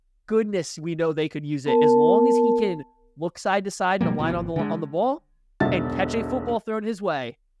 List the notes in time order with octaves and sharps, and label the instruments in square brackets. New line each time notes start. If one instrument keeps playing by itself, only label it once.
[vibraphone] B3 A#4 A5
[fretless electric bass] B2 F3 G3 A#3
D2 B2 E3
G#1
D3 G#3
[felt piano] E1 B1 D3 E5 A6